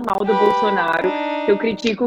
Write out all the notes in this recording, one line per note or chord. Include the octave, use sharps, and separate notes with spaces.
G4 B4
D4 D#4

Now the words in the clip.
mal do Bolsonaro, que eu critico